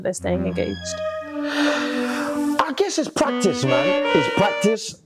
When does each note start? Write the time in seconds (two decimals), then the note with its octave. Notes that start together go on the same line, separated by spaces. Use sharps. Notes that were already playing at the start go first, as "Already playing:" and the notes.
0.17 F2
0.47 G#6
0.78 D#5
1.20 D4
1.71 B3
2.09 D4
3.25 B3
3.66 D4 C#5
4.03 A#4 B4
4.37 D5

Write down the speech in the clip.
they're staying engaged? I guess it's practice, man. It's practice.